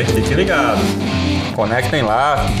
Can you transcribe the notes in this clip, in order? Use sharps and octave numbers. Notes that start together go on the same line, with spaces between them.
C3 A4
D4
D4
G3 G4
C3
D4